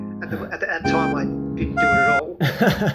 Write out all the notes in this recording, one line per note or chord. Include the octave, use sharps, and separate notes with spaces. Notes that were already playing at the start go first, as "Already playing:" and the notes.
Already playing: G#2 F3 G#3 C4
C#2 C#3 E3 A#3 G5
F5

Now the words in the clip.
At the, at the at the time, I didn't do it at all.